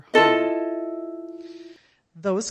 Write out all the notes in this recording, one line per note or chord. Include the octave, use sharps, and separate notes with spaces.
E4 F4 A4 D#5